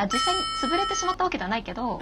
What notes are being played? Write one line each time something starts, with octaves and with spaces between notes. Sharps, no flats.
E6 A#6 C#7